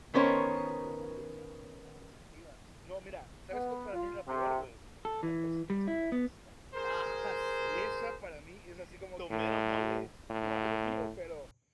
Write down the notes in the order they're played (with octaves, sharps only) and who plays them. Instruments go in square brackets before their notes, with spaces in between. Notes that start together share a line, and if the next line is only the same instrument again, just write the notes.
[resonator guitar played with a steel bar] D#3 B3 C#4 A#4 C5 C#5
[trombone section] B3
F4
C3
[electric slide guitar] A4
E3
G3
E4
B3
[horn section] G#4 A#4 C5
[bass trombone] A2
A2